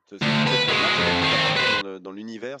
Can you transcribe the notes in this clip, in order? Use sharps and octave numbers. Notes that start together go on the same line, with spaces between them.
D2
B4
F#3 G#3
F2
D#3 C4
B4 C5